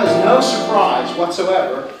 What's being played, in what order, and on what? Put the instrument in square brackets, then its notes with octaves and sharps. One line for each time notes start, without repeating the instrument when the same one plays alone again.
[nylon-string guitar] F3 G3 A#4 [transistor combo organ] D4 [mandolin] G4 [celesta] E5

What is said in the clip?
as no surprise whatsoever